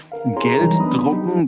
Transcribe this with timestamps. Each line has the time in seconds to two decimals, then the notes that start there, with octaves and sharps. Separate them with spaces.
0.12 A#4 F5
0.36 E4 G#4 A#4 C#5 A#5 C6
0.58 C2 E3 F#3 G3 D#4 A#5
0.78 B3 D4 B5 D#6
1.12 F#3 D#4 G4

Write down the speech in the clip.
Geld drucken.